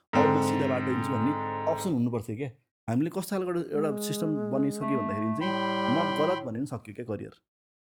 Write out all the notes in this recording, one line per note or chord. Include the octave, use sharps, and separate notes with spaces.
G#2 D3 C4
G#3
A3
A2 G3 G5 B5 C6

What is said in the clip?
अब म सिधा बाटो हिँड्छु भन्ने अप्सन हुनुपर्थ्यो क्या हामीले कस्तो खालको एउटा सिस्टम बनिसक्यो भन्दाखेरि चाहिँ म गलत भने पनि सक्यो क्या करियर